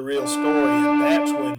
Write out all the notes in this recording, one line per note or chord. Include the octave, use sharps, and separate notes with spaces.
D4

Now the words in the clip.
real story. And that's when